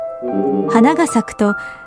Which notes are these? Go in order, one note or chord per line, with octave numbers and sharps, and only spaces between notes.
B2
G2
C#3
G2
D#3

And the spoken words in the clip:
花が咲くと